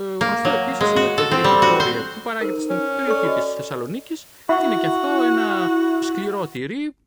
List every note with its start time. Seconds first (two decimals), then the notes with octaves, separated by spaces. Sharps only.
0.21 A#3
0.45 F#3
0.81 G#3
0.96 F#4
1.18 A4
1.31 C4
1.44 G3
1.62 F#4
1.80 C5
2.41 D#4 A#4 C5
2.70 C#4
3.07 A4 D5 C#6
3.25 F#4 D#5
4.49 E4 F#4 E5 F#5 C#6